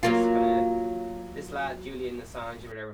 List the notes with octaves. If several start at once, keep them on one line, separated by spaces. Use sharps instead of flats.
F#3 A#3 F4